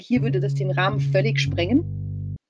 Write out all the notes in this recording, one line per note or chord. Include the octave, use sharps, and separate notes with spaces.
C#3
C#3
G1